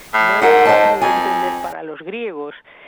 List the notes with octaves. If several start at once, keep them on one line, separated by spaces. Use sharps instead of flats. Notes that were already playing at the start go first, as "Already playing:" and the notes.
A2
G#2 A#4 F#5
C5 D#5 A5
F2 G#5